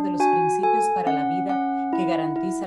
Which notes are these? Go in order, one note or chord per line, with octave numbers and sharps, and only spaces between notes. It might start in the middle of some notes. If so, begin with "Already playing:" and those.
Already playing: D4
F#4 G#5
A4 G#5
C#4 F#5
C#4 F#5
E4
E4